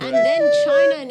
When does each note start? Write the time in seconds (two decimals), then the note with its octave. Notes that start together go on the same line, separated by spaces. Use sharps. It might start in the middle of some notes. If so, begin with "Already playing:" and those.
0.13 E5
0.40 D5
0.66 D5
0.71 C#5